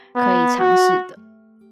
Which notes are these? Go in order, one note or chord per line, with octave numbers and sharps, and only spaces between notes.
B3
F#4